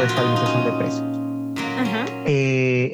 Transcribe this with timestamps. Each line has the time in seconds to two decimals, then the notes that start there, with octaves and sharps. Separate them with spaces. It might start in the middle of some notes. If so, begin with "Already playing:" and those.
Already playing: A#2 F3 F#4
0.09 F4
0.17 D#4
0.36 D#4
0.46 C#4
1.56 A#2 F#3 A#3
1.85 C#4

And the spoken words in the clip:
de Estabilización de Precios. Uh -huh. eh,